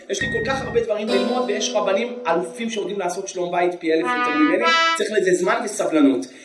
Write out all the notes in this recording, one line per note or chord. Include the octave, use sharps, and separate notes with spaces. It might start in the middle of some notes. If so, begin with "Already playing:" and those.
A1 D2 A#6
B3 D4 F4 B4 C5
B3
E4